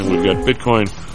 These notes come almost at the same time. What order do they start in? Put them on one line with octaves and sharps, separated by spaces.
C4 B3 E4 G#4